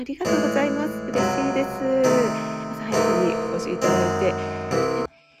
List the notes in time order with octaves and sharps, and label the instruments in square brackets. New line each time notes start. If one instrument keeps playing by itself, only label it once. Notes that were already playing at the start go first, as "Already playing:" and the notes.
[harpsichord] A2 E3 G#3
C#2 C3 F#3
C3 D#3 A3
C2 C3 E3 A3 D#4
F#2 D#3 G#3 C4
C2 C3 E3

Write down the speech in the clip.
ありがとうございます。嬉しいです。朝早くにお越しいただいて。あれ、